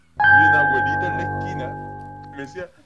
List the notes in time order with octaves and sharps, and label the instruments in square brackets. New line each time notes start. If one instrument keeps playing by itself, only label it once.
[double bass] G1 [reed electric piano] G#5 G6